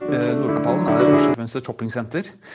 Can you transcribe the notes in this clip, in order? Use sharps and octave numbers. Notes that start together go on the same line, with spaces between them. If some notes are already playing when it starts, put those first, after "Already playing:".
Already playing: D4 F#4
D3
A3
D3 E4
F#3
D3 E4
D4 F#4
D3
E4 G#4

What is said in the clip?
Uh, Nordkapphallen er først og fremst et shoppingsenter